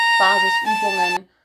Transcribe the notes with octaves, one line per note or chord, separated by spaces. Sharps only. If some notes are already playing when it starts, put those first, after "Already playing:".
Already playing: A#5
A5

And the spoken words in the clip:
Basisübungen,